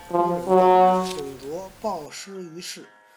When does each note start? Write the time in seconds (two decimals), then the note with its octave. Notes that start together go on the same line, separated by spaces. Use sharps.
0.11 F3
0.48 F#3